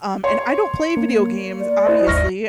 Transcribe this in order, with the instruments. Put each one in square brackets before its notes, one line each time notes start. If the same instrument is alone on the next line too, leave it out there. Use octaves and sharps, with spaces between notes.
[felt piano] C#5 C6
[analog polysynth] A#3
[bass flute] D5
[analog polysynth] E4 C5 D#5
[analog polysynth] G#1 D#2 [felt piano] C#6 F6 A#6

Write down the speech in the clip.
Um, and I don't play video games, obviously.